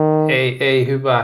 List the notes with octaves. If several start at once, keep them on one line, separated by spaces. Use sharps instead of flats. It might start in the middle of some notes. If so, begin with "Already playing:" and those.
Already playing: D#3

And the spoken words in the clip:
ei, ei hyvä.